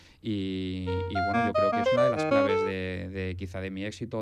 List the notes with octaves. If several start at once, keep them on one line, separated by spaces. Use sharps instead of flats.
A#4
F5
A#3
D#5
A#3
C5
D5
D#3
C#4
A4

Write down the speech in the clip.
Y, bueno, yo creo que es una de las claves de, quizá de mi éxito,